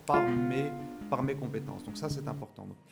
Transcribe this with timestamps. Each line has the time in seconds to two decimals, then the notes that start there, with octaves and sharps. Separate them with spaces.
0.14 G#3 F4
0.36 C#3
0.58 B3
0.80 D4
1.01 G#3
1.23 C#3
1.45 B3
1.67 D4
1.89 G#3
2.10 C#3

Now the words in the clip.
par mes, par mes compétences. Donc ça, c'est important.